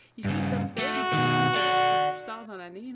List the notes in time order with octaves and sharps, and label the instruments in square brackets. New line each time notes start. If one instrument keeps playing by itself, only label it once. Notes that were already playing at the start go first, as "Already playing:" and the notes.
[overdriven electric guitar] G2 C#3
[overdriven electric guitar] A3 [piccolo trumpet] F#4
[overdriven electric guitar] B2 D#3
D5 F#5